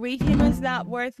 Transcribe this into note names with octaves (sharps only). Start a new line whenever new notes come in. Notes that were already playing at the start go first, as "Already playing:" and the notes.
D3
G#3
C#4
A#3
F3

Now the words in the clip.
we humans not worth